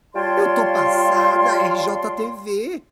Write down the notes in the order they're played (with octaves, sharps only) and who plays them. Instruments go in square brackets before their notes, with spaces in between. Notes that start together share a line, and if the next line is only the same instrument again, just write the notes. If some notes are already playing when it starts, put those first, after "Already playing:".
[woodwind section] G3 F4 C#5 G5 A5 C6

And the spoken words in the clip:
Eu tô passada, RJTV.